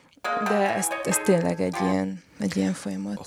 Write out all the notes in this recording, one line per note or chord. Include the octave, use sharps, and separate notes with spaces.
G#3 A#3 D#5
G3 G4 E5 F#5
E3 G#5
C#5 D#5
D#4 G#4 A4
B2 F4 G4